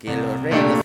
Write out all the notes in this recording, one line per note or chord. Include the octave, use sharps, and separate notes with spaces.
C2
A#2 A3 D4 G4